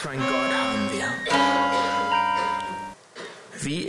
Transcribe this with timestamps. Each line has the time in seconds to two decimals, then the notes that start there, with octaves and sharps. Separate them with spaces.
0.18 C4 C#5
1.00 A#6
1.30 G2 C#4 F5 B5
2.12 A#5 G6 D7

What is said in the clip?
für ein Gott haben wir? Wie